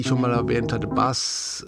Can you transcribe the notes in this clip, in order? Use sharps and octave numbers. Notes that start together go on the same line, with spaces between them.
C3
D2
D#3
C4